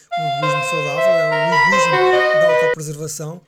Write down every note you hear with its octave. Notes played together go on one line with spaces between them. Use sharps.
F5
C5
E5
A#4
B5
C5
F#4
D#5
B4